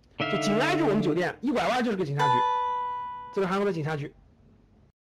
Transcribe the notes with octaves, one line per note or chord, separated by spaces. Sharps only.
D3 D#4 E5 F5 F6
B4 A5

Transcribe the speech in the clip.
就紧挨着我们酒店，一拐弯就是个警察局。这个韩国的警察局，